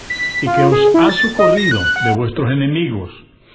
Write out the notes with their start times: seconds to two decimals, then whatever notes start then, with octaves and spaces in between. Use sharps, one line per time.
0.10 B6
0.46 F4
0.72 G#4
0.94 E4
1.09 A6
1.39 D#5
1.57 A#6
1.71 F#6
1.96 F#5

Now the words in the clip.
y que os ha socorrido de vuestros enemigos,